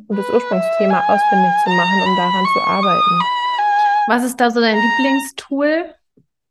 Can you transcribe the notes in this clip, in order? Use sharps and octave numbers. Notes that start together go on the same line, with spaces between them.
B4
E5
G#5
A#5
B5
C#6
D#6
B5
G#5
A#5